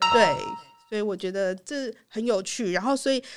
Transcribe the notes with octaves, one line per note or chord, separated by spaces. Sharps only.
A#5 E6